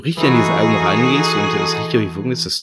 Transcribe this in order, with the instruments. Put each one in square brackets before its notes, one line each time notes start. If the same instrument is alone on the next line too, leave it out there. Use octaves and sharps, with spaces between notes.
[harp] E3 [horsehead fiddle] D#4 F#4 [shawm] G#4 [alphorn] A4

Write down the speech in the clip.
richtig an dieses Album reingehst und es richtig richtig wirken ist, das,